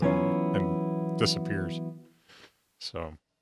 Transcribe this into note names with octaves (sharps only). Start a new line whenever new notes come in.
E3 F#3 B3 C#4 E4 F4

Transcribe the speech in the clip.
and and disappears. So